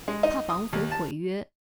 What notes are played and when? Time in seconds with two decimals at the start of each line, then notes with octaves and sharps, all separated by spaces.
0.08 G#3
0.23 D#4
0.50 D#6
0.73 D#2
0.91 A5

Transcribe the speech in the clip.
怕绑匪毁约。